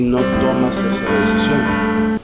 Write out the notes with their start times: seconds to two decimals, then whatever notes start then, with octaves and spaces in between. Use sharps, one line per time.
0.17 G3 C4
0.32 A2
0.47 G3
0.61 G3
0.76 G3
0.92 G3
1.06 G2
1.21 A3
1.36 G2
1.51 A3
1.65 G2
1.81 A3
1.96 A3